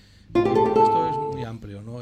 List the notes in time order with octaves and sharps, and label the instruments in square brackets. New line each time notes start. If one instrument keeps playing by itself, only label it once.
[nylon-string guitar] F4
G4
A4
G4
A4